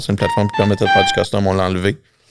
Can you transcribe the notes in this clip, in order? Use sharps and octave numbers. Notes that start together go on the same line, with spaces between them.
A#5
A5
G5